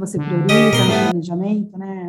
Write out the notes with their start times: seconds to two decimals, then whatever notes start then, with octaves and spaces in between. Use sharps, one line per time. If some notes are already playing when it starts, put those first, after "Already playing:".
0.17 D3
0.49 C#4 G4 D#5
0.73 B2 A#4 C6
0.88 A2 G3 A3 B3